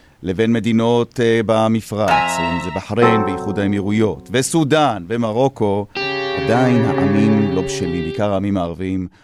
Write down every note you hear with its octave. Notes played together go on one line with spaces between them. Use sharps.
F2 E5 G#5 A#5
F#3 C4 A4
C#3 G4